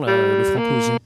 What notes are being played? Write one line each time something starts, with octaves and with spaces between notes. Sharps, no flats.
G3
A#3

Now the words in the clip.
là, le franco aussi?